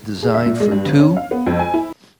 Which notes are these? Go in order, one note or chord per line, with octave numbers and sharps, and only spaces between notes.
G#4
E5
A#2
G#3
G2
G1
C#4
F5
B3
F2
G#5
E4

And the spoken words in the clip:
designed for two,